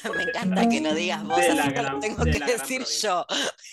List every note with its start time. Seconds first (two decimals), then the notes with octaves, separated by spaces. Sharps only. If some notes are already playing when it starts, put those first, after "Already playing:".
0.13 G#6
0.42 F#3
0.58 A#3
0.74 D#4
0.91 G#3
1.30 G5
1.48 C#4
1.66 C#3
1.93 G#4
2.18 D#2